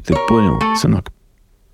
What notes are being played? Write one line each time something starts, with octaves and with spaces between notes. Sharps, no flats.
A#4 C#5
A3 A4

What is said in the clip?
Ты понял, сынок?